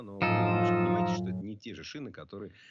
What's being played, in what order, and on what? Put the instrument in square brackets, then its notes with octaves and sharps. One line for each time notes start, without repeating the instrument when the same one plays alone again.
[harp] F#2 A2 [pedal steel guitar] F3 D#4 A4 [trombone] F4